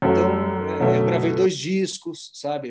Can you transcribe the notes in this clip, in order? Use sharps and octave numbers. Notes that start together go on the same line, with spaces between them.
F#2 F#3 A3
B2 F#3 A3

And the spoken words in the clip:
Então, é, eu gravei dois discos, sabe?